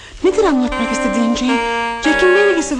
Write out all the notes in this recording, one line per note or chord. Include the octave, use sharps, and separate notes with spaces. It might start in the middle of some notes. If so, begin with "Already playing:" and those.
D4
C4
A#3
G3 C#4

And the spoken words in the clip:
Nedir anlatmak istediğin Jane? Jack'in ne ilgisi